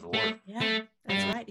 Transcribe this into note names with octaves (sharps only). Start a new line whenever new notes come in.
A3
A3
G3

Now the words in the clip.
the Lord. Yeah, that's yeah. right.